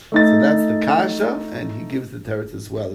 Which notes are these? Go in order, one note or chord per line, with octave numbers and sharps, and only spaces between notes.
A3 D#4 A6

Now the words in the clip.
so that's the kasha, and he gives the teretz as well.